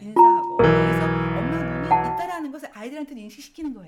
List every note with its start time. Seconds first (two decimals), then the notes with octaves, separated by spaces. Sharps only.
0.16 F4 A#5
0.59 B1 E3 A#4
1.91 F#5 A5